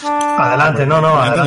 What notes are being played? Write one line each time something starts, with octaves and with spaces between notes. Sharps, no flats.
D4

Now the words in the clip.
Adelante, no, no, Antes adelante.